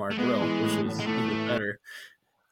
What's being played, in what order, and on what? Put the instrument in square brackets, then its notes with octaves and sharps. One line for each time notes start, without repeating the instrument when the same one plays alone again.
[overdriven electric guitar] A3
[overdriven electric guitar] G#3 [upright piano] B3
[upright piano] E3
A2
A2
[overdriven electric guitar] G#3
[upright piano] A2 [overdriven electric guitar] A3
[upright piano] A2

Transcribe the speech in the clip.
our grill, which was even better.